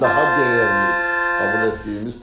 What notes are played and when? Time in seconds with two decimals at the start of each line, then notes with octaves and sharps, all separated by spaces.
0.04 F4 C5 A5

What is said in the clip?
daha değerli kabul ettiğimiz